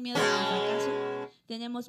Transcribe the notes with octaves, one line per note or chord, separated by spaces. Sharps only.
B2 G#3 C#4